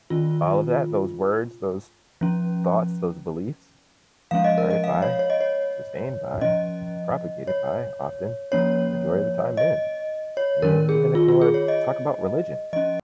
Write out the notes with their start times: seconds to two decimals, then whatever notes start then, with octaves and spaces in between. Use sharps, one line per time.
0.10 D#3 C#4 F4
2.21 F3 C#4
4.31 F3 G#3 C#4 F5
4.44 D#5
4.58 A#4
4.71 D#5
4.84 F5
5.02 C#5
5.19 C#5
5.30 D#5
5.41 C#5
6.41 F3 C#4 D#5
7.47 C#5
8.52 F3 A#3 C#4 C#5
9.57 D#5
10.37 C#5
10.62 D#3 C#4 A#4
10.89 G#4
11.15 F4
11.28 F4
11.41 G#4
11.54 C#5
11.68 D#5
12.73 F3 C#4 D#5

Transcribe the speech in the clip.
All of that, those words, those thoughts, those beliefs, started by, sustained by, propagated by often, majority of the time, men. And even if we want to talk about religion,